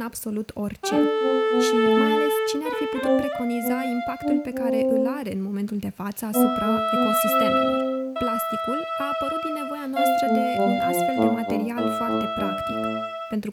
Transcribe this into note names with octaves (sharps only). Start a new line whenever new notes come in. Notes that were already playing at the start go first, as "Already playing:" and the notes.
G4
D4 A4
C4
B3
A3
B4
A4
C5
C4 D5
F5
B3
D4
C4
B3 E5
A3
B3
C4
E5
C4 F5
A3
G3
F3
A2
G2
A2 E5
A2
G2
A2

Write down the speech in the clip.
absolut orice. Și mai ales cine ar fi putut preconiza impactul pe care îl are în momentul de față asupra ecosistemelor. Plasticul a apărut din nevoia noastră de un astfel de material foarte practic, pentru